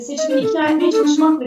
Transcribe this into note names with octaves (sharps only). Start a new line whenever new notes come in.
D#5
C5
A4
D#4
F4
A4
D4
D#4